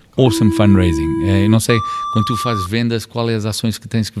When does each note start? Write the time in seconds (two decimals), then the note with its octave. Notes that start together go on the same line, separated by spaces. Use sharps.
0.26 E4
1.70 D6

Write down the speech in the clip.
Awesome fundraising. É, eu não sei, quando tu fazes vendas, quais é as ações que tens que